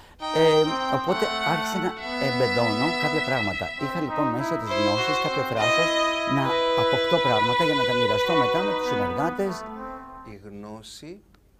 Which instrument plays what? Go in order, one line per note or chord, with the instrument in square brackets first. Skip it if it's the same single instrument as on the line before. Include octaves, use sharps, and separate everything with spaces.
[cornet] D#4 [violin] G5
[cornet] C4
[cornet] A3 [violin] F#5
[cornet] B3 [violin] E5
[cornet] C4
D#4
E4
[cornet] E4 [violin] C5
[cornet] F#4
C4
[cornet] E4 [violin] D#5
[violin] B4
[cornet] F#4
D#4
B3
B3
A3
C4